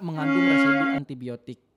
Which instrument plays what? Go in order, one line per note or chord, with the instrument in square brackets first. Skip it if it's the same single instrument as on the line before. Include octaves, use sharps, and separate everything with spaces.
[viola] C#4 F5